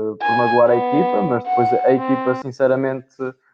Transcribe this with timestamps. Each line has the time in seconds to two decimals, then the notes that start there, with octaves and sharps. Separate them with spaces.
0.22 G#5
0.68 B3
1.47 F#5
1.98 C4